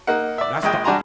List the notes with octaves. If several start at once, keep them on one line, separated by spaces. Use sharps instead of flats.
A#3 D#4 F#5
D5 E5
A#1 G#3 D#5 G5
G3 D4 F#4 G#5 A#5 C6